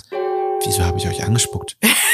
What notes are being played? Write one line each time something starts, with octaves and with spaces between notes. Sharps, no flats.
F#4 G#4 C#5 G5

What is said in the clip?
sagt, wieso habe ich euch angespuckt?